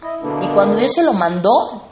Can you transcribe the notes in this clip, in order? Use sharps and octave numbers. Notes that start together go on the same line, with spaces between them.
E4 D#5
B2 D3 A#3 B3 D4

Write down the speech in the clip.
Y cuando Dios se lo mandó,